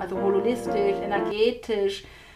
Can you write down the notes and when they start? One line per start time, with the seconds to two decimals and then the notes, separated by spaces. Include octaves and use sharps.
0.15 A#2 G3 A#3
0.66 F3 A#3 C#4 F4
1.16 F3 A3 E4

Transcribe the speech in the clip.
Also holistisch, energetisch,